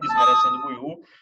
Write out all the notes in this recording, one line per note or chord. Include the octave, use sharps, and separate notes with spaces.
E6
A5
D#6